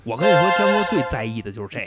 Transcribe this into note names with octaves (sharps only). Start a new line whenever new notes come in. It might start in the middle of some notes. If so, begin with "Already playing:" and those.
C5 F5 A5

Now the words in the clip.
我跟你说，江哥最在意的就是这个。